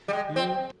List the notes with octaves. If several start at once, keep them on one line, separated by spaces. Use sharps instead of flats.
G3
G#3
C4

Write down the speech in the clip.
I